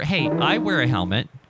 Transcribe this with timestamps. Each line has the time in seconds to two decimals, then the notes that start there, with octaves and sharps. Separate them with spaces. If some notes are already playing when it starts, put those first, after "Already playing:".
0.19 D#3
0.25 D4
0.32 E3
0.38 F3
0.45 D#4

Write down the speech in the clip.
Hey, I wear a helmet